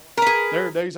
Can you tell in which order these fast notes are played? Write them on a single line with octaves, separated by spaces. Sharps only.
A#4 B4 G#4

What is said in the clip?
wife. There are days